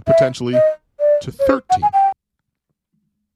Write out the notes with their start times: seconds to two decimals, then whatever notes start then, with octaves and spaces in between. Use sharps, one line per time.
0.08 E5
0.53 D#5
1.00 D5
1.39 C#5
1.47 C5
1.70 F#5
1.82 G#5
1.93 G5